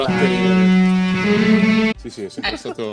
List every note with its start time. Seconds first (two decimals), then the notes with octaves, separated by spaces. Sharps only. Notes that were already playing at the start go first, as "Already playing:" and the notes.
0.09 F#3
1.15 F#3
1.24 G#3
1.37 A3
1.63 A3